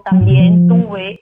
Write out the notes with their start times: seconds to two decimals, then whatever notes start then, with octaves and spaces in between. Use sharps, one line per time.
0.11 F#3
0.21 G#2
0.30 C3
0.40 F3